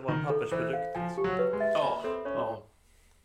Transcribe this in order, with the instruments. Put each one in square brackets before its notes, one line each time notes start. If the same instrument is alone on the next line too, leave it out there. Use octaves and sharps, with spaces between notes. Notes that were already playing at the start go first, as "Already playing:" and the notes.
[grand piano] D#3 [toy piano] A#5
[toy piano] A4
[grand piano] E3 [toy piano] C5
[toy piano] F5
[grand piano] F3 [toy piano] G#5
[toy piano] G4
[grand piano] F#3
[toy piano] B4
[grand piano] G#3
[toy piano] E5
[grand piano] A#3 [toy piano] B5
[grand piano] C4 [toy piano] A4
[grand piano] C#4 [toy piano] C#5